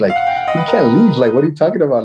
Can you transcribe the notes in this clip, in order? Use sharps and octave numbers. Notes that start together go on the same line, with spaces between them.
F5
F#5
G5
F#5
D#5
B4
A#4